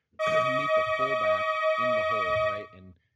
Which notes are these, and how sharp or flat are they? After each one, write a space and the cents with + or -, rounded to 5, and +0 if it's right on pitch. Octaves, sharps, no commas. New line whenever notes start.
D#5 +20 D6 -45